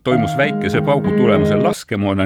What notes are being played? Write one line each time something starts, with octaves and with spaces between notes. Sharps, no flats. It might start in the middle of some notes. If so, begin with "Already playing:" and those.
D#3 F5
G#3
D#3
G#3
D#3 D#5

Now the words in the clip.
toimus väikese paugu tulemusel laskemoona